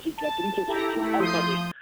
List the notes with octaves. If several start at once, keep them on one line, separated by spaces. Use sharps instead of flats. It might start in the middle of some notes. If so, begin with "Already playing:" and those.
A5
E4 G4 A4 A#5
A3 E4
F3 C6 D#6 G6